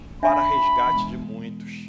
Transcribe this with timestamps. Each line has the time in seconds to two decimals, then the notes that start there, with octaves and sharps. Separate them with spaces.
0.23 D4 E5 G#5 B5